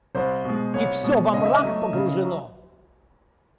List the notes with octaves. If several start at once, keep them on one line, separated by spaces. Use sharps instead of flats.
C2 C5
B2 G#3
C2 C#5
B2 G#3
C#3 D#5
E5
D#5
F#3 A3
C#3
F#3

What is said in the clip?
и все во мрак погружено,